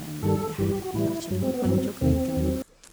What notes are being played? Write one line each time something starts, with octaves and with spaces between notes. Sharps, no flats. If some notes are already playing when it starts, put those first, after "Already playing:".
G2 D#3 G3 A4
G2 E3 G3 G4
G4
F#4
A2 E3 G3 E4
G2 F#3
C4
B3
G2 F#3 C4
C4
E2 C3 D#3 C4
E2 D#3 F#3